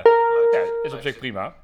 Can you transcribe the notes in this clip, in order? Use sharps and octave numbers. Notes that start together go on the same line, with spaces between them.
A#4